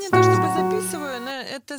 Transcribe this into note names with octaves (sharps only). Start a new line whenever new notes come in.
A2 F#4
F#3
F#3